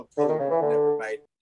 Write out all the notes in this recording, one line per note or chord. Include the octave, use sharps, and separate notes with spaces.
D3
D#3
C#3
E3
D3